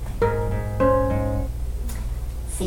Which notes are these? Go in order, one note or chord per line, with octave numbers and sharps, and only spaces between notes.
G#2 A#4
G#2
C#4 C5
G#2